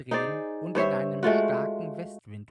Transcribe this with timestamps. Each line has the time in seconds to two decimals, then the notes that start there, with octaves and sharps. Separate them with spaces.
0.11 D#4 G#4 C5 D5
0.75 G2 C5 C#5 E5
1.23 G#3 A3 F4 F#4